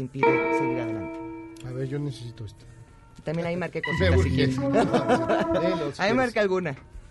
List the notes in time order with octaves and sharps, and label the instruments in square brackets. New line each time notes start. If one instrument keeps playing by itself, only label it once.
[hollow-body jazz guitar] E4 A#4
[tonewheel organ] B5
F2
C3
C#4
E4
E4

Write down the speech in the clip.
impide seguir adelante. A ver, yo necesito esto. También ahí marqué cositas si quieres. Léelo, si ahí marqué alguna.